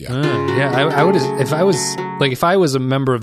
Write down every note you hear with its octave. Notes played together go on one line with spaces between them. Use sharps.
C#3 F4
F#3 F#4
F#3 G4
A4
A3 G#4
F#3
A3
F#3
F#3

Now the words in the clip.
Yeah. Uh, yeah, I, I would if I was like if I was a member of